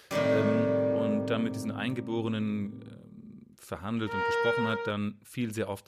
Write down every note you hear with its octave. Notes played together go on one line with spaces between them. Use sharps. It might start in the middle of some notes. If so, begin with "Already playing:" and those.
A2 C3 D#3 G3
A#4